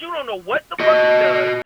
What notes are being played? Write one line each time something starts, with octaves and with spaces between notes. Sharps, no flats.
F#4 D#5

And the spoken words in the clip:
you don't know what the fuck it does.